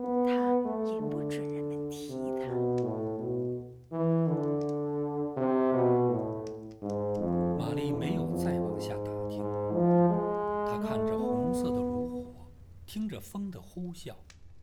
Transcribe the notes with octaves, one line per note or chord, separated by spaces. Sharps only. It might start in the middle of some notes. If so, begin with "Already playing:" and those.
Already playing: B3
A3
D3
C3
B2
A2
B2
E3
D3
C3
B2
A2
G#2
F2
D3
E2
F2
G#2
G#2
F3
G#3
A3
B3